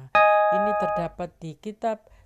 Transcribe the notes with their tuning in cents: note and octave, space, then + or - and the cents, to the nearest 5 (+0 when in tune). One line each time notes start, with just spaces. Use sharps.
D#5 +0 G#5 +0 D#6 +0